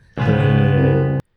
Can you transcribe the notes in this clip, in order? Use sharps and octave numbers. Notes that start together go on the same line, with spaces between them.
C#2 C#3 G3 G#3 B3
C2